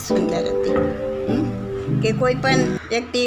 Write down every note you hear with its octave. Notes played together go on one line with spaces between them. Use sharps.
A3 D4 G4 B4
A3 D4 G4 C5
A#2 G3 B3 D4 G4
C3 D#3 G#3
D#3 G3 B3 D#4 F#4